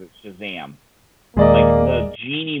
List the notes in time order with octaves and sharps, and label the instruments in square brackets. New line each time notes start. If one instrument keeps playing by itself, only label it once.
[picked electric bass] D#1 D#2 G#3 [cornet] A#3 [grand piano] G#4 D5 D#5